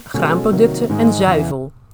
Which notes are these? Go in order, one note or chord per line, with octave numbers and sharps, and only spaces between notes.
B2 G#3 C#4 F#4 A4
C3 D#3 F#3 A#3
G#2 D#3 G#3
E2 C#3 E3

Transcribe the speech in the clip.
graanproducten en zuivel.